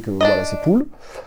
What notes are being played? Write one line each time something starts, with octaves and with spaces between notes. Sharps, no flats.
D4 D5 D#5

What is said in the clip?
que voilà c'est cool